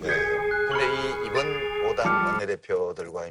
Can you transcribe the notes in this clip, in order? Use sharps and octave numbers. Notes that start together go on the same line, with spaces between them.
G#4 G6 G#6 B6 C#7
F#6
B5 C#6 F6 C#7 F#7
A6 D7 F7
F3 G3 A5 D6 F6 C#7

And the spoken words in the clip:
거예요. 근데 이 이번 5당 원내대표들과의